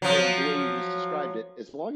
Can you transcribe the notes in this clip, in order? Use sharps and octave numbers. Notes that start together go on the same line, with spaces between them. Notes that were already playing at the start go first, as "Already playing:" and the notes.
F3 F#3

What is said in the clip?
and the way you just described it, as long